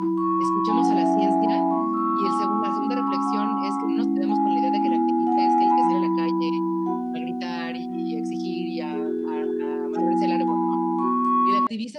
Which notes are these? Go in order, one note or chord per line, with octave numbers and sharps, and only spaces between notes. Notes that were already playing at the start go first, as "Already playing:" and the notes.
Already playing: F#3 E4 B5
C#6
B5
F#3 C#4 E4 G#5
F#5
E5
F#5
G#5
B5
G#3 B3 E4 C#6
E6
C#6
G#5
G#3 C#4 F#4
E6
C#6
B5
G#5
F#5
G#3 C#4 E4
G#5
B3 E4
F#5
G#5
G#5
G#5
B5
F#3 E4 B5
B3 F#4 F#5
F#3 B3 E4
B3 E4 G#4
F#4
F#4
G#4
F#4
F#3 B3 E4 G#5
B5
B3 F#4 C#6
C#6